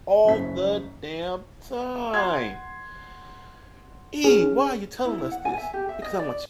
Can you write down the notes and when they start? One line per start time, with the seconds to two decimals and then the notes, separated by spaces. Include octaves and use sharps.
0.25 F#1 F#2 B6
2.14 F#5 C6 G#6
4.24 C#4 G#4
5.05 E4
5.18 E4
5.31 F#5
5.45 G#5
5.58 E5
5.73 G4
5.89 E5
6.02 D#5
6.19 D5